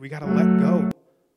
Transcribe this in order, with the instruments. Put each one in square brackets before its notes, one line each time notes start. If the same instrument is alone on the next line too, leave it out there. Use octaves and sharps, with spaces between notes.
[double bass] F#3 A3